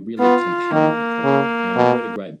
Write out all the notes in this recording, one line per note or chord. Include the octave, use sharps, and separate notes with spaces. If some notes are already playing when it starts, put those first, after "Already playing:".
B3 F4
D#3 A#3
C#3
B2